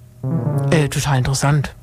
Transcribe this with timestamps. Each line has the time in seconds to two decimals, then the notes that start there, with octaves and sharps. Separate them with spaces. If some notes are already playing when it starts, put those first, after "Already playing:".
0.23 C3
0.31 E3
0.38 A#2
0.46 D3
0.53 C#3